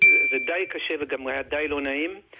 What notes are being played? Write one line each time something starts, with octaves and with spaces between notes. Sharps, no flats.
D7